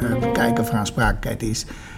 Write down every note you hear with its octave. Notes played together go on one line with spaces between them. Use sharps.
B2
C4
A#3